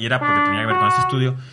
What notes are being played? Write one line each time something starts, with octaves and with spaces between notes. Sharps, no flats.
D4
F#4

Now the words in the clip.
Y era porque tenía que ver con ese estudio